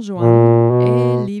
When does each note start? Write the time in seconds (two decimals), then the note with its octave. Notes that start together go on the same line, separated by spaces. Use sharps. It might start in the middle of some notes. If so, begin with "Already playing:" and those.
0.19 A#2
0.71 B2